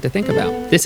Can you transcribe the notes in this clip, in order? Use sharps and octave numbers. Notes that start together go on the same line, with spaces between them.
C4
A4
B3